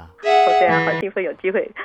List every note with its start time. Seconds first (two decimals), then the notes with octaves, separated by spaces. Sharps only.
0.23 G#4 E5 F#5
0.69 E3